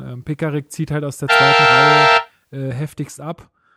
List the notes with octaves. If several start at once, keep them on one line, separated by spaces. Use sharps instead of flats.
A#4 E5 F5 G5 A5